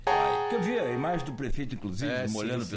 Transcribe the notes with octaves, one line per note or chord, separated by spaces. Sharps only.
G#4 C#5 F#5 G5 A5 A#5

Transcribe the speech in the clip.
Vai. Porque eu vi a imagem do prefeito, inclusive, É, molhando sim, o sim.